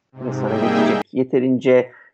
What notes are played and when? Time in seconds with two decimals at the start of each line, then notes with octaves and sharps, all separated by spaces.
0.12 G#2 C3
0.42 G3 A#3 D#4 G#4 E5 G5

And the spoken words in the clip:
insana yetecek, yeterince